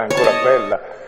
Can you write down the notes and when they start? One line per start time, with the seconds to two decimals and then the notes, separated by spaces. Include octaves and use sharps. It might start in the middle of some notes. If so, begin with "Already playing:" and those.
0.10 C#5
0.17 A5
0.24 D#5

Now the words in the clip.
è ancora quella.